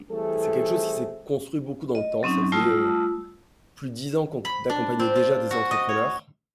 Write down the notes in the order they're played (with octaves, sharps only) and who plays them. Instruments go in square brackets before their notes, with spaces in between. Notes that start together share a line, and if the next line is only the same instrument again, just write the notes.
[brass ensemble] E3 G3 A3 C4 G#4 A4
[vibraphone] D#5
F#3 C4 C#4 D#4
G3 A3 F4 A5 D#6 E6
[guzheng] B5
D4
C4
F4
F#4
D#5
C#5